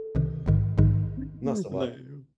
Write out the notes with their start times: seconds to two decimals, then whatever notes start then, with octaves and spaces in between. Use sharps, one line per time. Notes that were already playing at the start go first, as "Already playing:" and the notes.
Already playing: A4
0.15 C2 C3 D#3
0.46 A#1 G#2 D#3
0.78 A#1 G#2 D#3